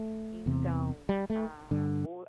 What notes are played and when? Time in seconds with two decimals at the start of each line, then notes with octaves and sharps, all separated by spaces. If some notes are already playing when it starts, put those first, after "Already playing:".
Already playing: A3
0.46 E2 C3
1.09 G3
1.30 A3
1.71 G2 D3